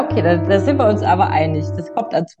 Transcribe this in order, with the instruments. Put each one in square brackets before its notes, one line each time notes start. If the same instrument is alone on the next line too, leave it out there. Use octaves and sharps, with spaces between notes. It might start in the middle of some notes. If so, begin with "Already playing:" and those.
Already playing: [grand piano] D4 D#4
[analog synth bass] G#2 [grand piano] D#4
[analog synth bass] G2 [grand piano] E4
[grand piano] F#4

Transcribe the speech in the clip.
okay, da, da sind wir uns aber einig. Das kommt ans